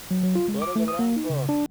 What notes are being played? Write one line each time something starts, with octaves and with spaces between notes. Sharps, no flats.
F#3
F#3
F4
G#3
D6
A3
D#6
A#3
D#4
C#3
D4